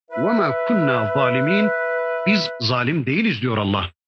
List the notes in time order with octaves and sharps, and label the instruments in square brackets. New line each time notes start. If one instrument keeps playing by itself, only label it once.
[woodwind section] B4 [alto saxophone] E5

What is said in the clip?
وَمَا كُنَّا ظَالِمِينَ Biz zalim değiliz diyor Allah.